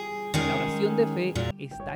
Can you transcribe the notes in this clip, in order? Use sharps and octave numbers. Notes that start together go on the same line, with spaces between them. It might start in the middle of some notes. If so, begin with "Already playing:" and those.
Already playing: G#4
D#3 G#3 C#4 G#4
A#2 F#3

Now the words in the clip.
La oración de fe está